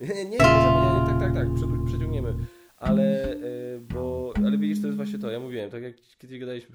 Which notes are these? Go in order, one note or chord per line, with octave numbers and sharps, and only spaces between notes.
E1 A#2 C#3 F4 E5
E3 G#3
D4
E2
G#3